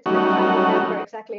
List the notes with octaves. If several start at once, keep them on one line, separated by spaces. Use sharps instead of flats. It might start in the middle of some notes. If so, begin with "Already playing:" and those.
F#3 G3 A3 C#4 D#4 F#4